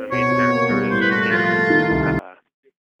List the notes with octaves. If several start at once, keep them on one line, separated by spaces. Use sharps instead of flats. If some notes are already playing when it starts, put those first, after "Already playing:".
Already playing: C4
B2 C#5
B2
A#3
G3
A2 C5
B4
A3 F#4
F#4
F3 F4
A3
D#3
C2
F4